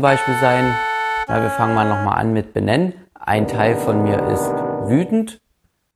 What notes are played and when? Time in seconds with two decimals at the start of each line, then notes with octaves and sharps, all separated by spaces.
0.07 A4 F#5
1.28 C#4
3.34 A1 C3 D#3 B3 D4 A#4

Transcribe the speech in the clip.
Beispiel sein, ja, wir fangen mal nochmal an mit benennen. Ein Teil von mir ist wütend.